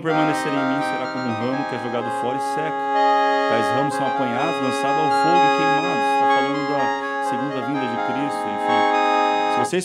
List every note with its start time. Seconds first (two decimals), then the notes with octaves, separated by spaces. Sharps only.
0.08 C4 D#4 G4 F5
0.33 D#5
0.56 F5
0.80 G5
1.04 F6
1.16 F6
1.28 D#6
1.40 C6
1.52 G#5
2.00 C#4 G#4 C5
2.95 D#5
3.91 C#4 G#4 C5
4.05 G5
4.14 F5
4.38 D#6
4.62 D#6
4.86 D#6
5.10 F6
5.34 D#6
5.82 C#4 G#4
6.29 C#6
6.54 C6
6.78 A#5
7.01 C#5
7.25 C5
7.37 C5
7.50 D#5
7.61 F5
7.73 C4 D#4 G#4 G5
7.97 F5
8.68 C#6
8.93 D#6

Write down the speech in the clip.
permanecer em mim, será como um ramo que é jogado fora e seca. Tais ramos são apanhados, lançados ao fogo e queimados. Está falando da segunda vinda de Cristo, enfim. Se vocês